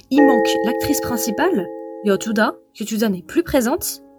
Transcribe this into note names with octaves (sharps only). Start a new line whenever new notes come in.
E4 A4 C5 G#5 A#6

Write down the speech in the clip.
Il manque l'actrice principale, Yotuda. Yotuda n'est plus présente.